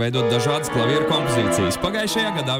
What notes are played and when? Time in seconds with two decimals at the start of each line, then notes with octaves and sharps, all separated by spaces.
0.14 G#4 A#4 B4 D5 F#5
0.63 D#3 A3 C#4 D4
1.08 E3 C4 F4 D5 E5
2.04 E3 D#4 A5